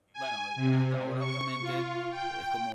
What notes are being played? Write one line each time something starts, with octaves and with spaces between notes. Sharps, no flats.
G#5
C3
C#6
F4
G5